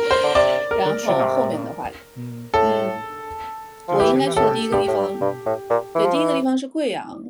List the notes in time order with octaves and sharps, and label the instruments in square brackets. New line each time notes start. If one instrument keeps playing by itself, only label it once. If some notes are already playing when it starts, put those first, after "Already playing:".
Already playing: [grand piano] A#4
C5
[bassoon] D3
[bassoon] C3 [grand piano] D5
[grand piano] A#4
[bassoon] C3
[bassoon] A2 [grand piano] A4
[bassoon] F3
[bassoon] E3 [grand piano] G4
[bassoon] A2 [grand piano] A4
[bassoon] G2 [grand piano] G4
[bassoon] A2
G2
G2
A2
A#2
E3
F3
E3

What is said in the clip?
然后后面的话，嗯嗯，我应该去的第一个地方。嗯对，第一个地方是贵阳。